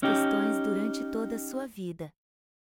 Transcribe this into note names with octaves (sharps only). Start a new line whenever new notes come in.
C#4 D#4 G4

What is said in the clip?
questões durante toda a sua vida.